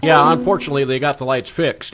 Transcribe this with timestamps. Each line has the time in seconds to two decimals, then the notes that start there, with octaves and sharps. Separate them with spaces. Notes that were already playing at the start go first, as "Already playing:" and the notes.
0.03 C#4
0.10 B4
0.17 F4
0.24 B3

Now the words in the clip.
Yeah, unfortunately they got the lights fixed.